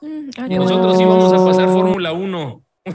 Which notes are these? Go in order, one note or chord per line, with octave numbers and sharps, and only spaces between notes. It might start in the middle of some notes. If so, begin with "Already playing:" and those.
F#3